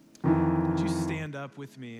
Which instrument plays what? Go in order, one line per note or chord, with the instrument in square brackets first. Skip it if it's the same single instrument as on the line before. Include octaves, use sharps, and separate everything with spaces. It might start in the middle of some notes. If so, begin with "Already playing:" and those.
[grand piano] F2 D#3 E3